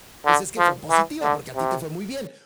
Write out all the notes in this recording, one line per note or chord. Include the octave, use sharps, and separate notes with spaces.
D3
F3
E3
D3
C3